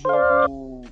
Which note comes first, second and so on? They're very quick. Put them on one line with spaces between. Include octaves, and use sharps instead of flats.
C5 F5 D5